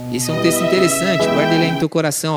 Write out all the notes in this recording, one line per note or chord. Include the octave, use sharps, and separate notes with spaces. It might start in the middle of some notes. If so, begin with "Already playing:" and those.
Already playing: B2
D#5
G3 B3 E4
E5
C#3 E5
E3 G#3 B3 E4 G5
C#3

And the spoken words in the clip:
Esse é um texto interessante, guarda ele aí no teu coração.